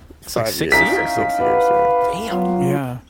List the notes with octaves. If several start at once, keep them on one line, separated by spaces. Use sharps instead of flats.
C#4 D#4 E4 F5 B6
E4 G4 B4 F#5
F#3 B3 F4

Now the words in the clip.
It's like five six years. so- Six years, yeah. Damn. Yeah.